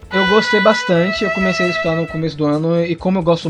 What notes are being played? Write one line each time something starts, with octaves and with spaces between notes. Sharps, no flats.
B4
B4
E5